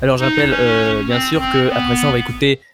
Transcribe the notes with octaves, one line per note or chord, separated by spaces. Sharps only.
D#4
C#4
C4
C4
B3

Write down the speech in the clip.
Alors je rappelle euh, bien sûr que après ça on va écouter